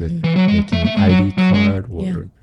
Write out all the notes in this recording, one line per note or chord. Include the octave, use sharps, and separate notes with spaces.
E3
F#3
G#3
A3
A3
G#3
F#3
F#3
G#3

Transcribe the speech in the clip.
with making an ID card or Yeah.